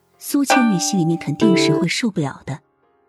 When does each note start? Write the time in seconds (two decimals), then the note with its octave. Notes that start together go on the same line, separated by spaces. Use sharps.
0.50 D4 G5
1.41 D3 E4 G4 A4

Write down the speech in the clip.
苏千玉心里面肯定是会受不了的。